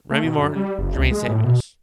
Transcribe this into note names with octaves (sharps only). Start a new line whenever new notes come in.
A3
B2
F#2
G3
F#1
C#2
G#3
A2
B2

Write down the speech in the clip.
Remy Martin, Jermaine Samuels.